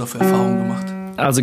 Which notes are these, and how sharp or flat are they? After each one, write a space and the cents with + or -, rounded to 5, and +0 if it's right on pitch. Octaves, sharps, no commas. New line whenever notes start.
F#3 +40